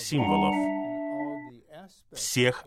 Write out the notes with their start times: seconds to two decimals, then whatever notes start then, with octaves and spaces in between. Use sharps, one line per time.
0.18 G3 D4 F#5 A#5
0.53 D4 E5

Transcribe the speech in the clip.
символов всех